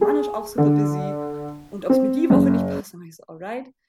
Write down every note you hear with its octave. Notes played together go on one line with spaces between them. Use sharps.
G#4
D3
C4
F#1